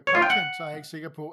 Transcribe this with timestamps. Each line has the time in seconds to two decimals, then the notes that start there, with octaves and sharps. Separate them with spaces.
0.07 C#5
0.15 F4
0.22 G5
0.30 F#5